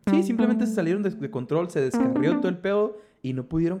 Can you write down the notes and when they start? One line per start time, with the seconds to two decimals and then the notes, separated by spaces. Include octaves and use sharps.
0.07 G3
0.39 A3
1.94 A#3
2.00 C4
2.16 D4
2.32 D4